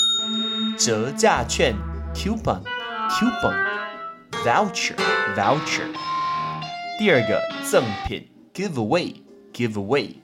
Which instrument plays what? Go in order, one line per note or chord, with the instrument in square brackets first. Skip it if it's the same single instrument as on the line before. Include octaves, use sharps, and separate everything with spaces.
[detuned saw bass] A3
[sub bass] D2 [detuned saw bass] E3
[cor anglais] B4
A#3
A3
F#4
F5
G4
G#3
E5
[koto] A#3
G4 A4 B4 C5 D5 F5
[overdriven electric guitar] D#3 E3
D#2 C6
F5
E5
C#4
F#4 G5